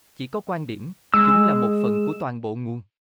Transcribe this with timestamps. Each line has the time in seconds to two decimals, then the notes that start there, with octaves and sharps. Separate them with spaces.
1.14 G#3 E6